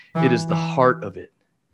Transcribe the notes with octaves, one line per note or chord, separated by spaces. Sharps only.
E3
E3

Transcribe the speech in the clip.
it is the heart of it.